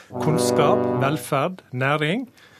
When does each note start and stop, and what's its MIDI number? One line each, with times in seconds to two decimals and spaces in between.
0.13 1.26 43
0.13 1.26 47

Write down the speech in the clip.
kunnskap, velferd, næring.